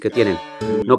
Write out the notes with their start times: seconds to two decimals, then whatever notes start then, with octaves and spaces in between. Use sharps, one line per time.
0.12 D3 D4 C#5
0.61 A2 A4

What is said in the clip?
que tienen. No